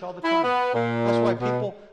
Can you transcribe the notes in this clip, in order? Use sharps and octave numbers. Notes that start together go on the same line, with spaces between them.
E4
B3
A#2
B2